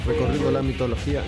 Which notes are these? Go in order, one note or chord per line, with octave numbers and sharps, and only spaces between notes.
C4 D#4 A#4
G3
C4 D#4 A#4